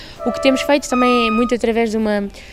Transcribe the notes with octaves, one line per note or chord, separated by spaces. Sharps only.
D5 E5
D#6